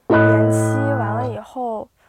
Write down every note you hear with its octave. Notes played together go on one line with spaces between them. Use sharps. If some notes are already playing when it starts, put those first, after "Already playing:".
A2 E4 D#5 B5 F#6